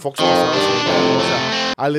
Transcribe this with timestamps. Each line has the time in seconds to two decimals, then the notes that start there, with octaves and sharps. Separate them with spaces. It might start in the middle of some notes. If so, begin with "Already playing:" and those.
0.19 F2 D#3
0.53 G2 D4
0.86 F2 A2 C3
1.19 A3
1.52 C4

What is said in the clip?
Fox pasaba similar, ¿no? O sea, Ale